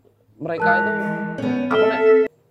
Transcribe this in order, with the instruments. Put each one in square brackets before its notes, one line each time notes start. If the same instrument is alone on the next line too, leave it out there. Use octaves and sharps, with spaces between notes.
[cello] E3 G#3 [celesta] A#4 A5 F#6
[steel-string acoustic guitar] B3 C#4 [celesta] C#5
[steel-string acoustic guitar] C4 [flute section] A4 [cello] E5 [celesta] F6 G7